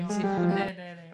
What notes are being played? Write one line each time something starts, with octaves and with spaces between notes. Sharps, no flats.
G#3
G3
F3
G3